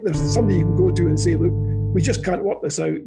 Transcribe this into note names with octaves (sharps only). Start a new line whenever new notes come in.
G#1 D3